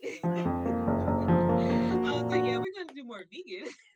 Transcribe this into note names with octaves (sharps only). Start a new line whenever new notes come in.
F3
F2
A#3
F#1
F#1
F3
A#3
A#3
F#4
A#2
F#4